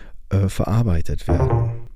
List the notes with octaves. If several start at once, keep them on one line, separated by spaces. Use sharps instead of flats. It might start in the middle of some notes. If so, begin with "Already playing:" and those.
F2
C3
A#2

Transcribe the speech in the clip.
äh, verarbeitet werden.